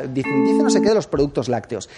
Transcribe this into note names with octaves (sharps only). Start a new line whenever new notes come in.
A3 C#4 A4